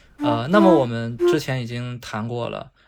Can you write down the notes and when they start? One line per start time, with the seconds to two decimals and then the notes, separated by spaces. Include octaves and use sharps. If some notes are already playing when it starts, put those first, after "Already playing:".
0.20 D4
0.53 E4
1.20 F4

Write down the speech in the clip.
呃，那么我们之前已经谈过了。